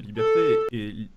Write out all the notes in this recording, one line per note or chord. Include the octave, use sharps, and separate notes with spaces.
A4